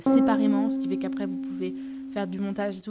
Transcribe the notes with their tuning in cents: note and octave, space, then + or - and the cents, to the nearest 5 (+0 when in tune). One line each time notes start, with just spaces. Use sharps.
C4 +40